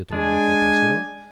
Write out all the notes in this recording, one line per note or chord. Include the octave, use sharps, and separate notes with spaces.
G#3 D4 G#5